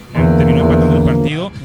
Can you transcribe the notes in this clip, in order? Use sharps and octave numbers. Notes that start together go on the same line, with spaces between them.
E2 D3 F3 A#3
E2